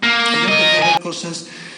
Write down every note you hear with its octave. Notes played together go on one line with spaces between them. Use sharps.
A#3
A#4 D#5
E2 G#5